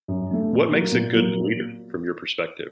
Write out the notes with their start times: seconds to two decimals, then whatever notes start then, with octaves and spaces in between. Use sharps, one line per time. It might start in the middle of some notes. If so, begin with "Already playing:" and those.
0.08 F#2
0.29 D3 A3
0.50 A#2
0.71 F#3 A#3
0.92 A#2
1.13 F#3 A#3
1.34 A#2